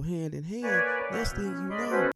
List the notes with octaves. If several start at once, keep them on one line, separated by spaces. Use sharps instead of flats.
A#3 B4 C#5 D5 G#5
E3 E5 F#5 F6 G6
B2
C#4
G#2 G#3 D5 D#5 B5 C6
B3 C#4 F#4 A4 B4 C5